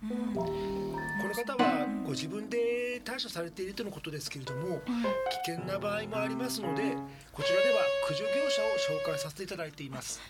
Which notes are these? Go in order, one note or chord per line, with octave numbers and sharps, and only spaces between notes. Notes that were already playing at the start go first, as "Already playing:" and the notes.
B3
D#1 G4 E5 A#5
A#5 A6
B3 C4 D#4 D5 E5 F#5
B4
C5
F#5
E1
C3
C#3
C#5
C#5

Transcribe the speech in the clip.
うん。この方はご自分で対処されているとのことですけれども、危険な場合もありますので、こちらでは駆除業者を紹介させていただいています。